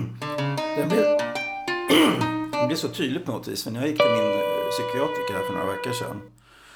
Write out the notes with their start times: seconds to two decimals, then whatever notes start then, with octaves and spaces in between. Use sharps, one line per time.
0.22 D3
0.38 C#3
0.57 D#4
0.90 D4
1.19 A#2
1.35 G5
1.68 F4
2.21 D#4
2.53 D4
4.00 B4 D5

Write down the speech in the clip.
det blev, blev så tydligt på något vis. För när jag gick till min psykiatriker här för några veckor sedan